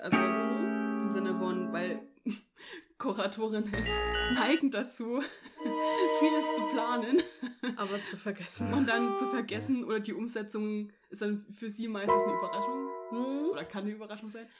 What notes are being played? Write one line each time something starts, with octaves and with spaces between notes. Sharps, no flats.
A3 C#4 G4 G#4 A#4 E5
A#1 A#6
G#4 B6 F7
F#6 F7 F#7
D#4
D#4 A#4 B5
G2
G4
G#2
F#4 A#4 E5 B5 C6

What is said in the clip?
Also mhm. im Sinne von, weil Kuratorinnen neigen dazu, vieles zu planen. Aber zu vergessen. Und dann zu vergessen oder die Umsetzung ist dann für sie meistens eine Überraschung. Mhm. Oder kann eine Überraschung sein.